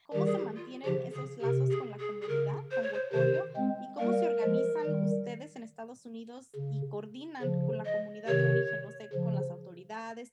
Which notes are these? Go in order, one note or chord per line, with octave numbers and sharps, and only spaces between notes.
D#3 G3 G4
G#4
G4
F4
C#3 F3 G4
C#3 G#4
C3 A#4
G#4
G#4
G#4
C#3 A#4
C5
C#5
C5
C3 D#3 C5
G#3 C4
G3 A#3 A#4
F3 G#3
D#3 G3
C#3
C#3 F3
D#5
C3 D#3 C#5
C#3 F3